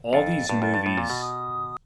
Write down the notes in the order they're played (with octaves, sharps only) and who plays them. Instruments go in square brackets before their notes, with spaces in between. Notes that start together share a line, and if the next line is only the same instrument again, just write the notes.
[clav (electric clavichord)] F2 [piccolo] A6
[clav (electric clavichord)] G2
F#2
G2
A2
A#2
B2
[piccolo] D#6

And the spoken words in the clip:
All these movies,